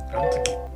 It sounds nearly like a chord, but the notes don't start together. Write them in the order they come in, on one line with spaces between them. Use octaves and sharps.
C#5 A5 F5 B4 F#5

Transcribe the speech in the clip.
あの時